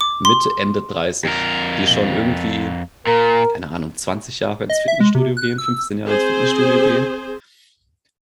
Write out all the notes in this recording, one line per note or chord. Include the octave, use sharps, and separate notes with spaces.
D6
C6
F2 A#4
A#2 A#4
D#5
E5
G#3
C3
F#6
E6
C4 G#4 C5